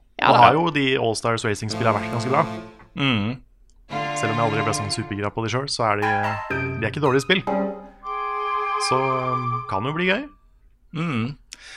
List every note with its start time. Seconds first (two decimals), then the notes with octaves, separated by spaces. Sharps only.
0.21 D4
1.70 A2 F3
3.91 D3 F4
6.02 G5 G#5 B5 F6 G6 G#6
6.23 D#5 A5 A#5 C6 E6
6.50 F#2 C3 D#6 G6 D7
7.06 D#6
7.47 G3 C4 C#4 G#4
8.04 G#4 G5 C6 D6